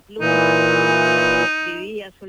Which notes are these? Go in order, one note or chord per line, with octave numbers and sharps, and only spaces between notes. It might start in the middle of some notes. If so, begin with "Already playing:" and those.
A#2 E3 D#4